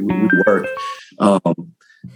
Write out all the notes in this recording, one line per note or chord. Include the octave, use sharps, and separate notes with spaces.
F#3
G6
A4
C5
C#6